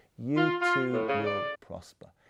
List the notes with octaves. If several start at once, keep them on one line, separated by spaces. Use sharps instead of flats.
F4
F4
A2
C#3
D5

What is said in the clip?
you too will prosper.